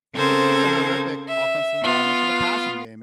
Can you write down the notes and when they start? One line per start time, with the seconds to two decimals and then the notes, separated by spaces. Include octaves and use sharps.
0.15 C#3 C4 A4 A#4 C5 G#6
1.28 E5
1.83 B3 F4